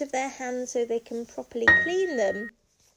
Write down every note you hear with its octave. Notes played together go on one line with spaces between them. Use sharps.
A#6